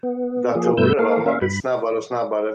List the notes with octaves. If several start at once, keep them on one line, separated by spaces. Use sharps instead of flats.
B3
F3 A#3 G#4
G2 B2 A3 B4 E6 G6
A#3 A4 A#4 F5
A#3 C#4 E5 F5
G2 B5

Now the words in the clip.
datorer, va? de har blivit snabbare och snabbare.